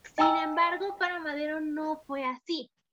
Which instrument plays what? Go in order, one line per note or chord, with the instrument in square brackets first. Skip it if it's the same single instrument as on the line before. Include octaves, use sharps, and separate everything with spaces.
[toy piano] D#5 G5 G#5 A#5 E6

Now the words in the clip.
Sin embargo, para Madero no fue así.